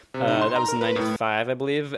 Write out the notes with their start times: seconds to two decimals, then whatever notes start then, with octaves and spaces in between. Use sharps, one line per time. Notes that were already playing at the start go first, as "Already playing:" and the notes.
0.14 C3
0.28 D#4
0.41 C6
0.56 A#5
0.68 A#4
0.81 B4
0.96 A2